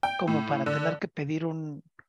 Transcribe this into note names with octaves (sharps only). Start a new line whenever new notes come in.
G5
A2
D3